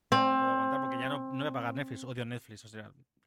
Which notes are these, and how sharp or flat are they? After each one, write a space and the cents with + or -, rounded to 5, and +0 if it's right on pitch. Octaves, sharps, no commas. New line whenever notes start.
C4 +20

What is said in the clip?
Me puedo aguantar porque ya no, no voy a pagar Netflix, odio Netflix, o sea,